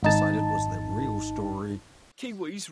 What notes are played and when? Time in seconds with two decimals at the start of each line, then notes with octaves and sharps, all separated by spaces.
0.03 G#1 D#4 A5